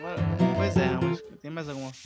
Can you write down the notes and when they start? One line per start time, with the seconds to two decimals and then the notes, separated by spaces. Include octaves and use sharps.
0.17 E2 G2 D3 E3
0.39 B2 F#3 A#3 B3 E4
0.54 F#2 D#4 C5
0.76 F2 F#3 G3 F#4 G4 A5
1.01 E3 F4 A#4